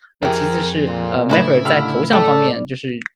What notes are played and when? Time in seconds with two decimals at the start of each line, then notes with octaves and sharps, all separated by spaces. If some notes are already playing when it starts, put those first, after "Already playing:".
0.23 F2 E4 G4 G#4 A#4 G5
0.87 A#2 C4
1.30 A2 C#3 E3 D4 E4 B4
1.65 D3 D#3 G3 F4 B5 E6 F6
2.13 C#3 A3 E4 A4 D5 G5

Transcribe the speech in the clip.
那其次是呃 Mapper 在头像方面，就是